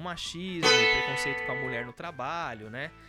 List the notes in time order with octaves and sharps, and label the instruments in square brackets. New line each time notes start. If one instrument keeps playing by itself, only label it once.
[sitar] B3 A4 B4